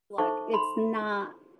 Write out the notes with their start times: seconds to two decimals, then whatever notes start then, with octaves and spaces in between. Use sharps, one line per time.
0.18 D#4 A4 C5 E5 C#6 D6
0.54 B5 C6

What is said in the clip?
like it's not